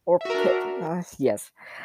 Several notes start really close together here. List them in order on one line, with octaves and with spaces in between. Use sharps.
E5 F#4 A#4 D4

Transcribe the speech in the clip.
or Pip. Uh, yes.